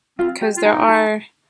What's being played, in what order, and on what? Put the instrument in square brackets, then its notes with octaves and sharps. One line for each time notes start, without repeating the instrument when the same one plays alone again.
[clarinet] C4 [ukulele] F4
[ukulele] G4
[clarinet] F4
[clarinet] D#4 [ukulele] G4
[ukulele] G#4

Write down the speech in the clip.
because there are